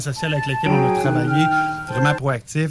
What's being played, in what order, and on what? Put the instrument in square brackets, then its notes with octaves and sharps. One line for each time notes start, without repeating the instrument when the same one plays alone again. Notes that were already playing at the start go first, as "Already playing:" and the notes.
[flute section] A5
[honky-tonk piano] F#3 D7 [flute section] G#4 G5
[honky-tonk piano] D#3 [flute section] F#6
[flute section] G5 F6
C5 A5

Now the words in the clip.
social avec lesquelles on a travaillé, vraiment proactifs,